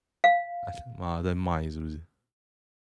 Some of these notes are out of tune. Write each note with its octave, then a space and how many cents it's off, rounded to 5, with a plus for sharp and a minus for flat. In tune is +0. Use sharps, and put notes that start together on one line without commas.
F5 -5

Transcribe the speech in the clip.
哎他妈在卖是不是？